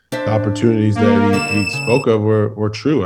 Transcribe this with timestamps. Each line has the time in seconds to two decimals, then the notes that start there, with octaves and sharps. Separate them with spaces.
0.12 D4 C5 E5
0.95 A#3
1.33 D3 G3 A#3 E7
1.73 C#3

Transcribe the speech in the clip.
the opportunities that he, he spoke of were, were true.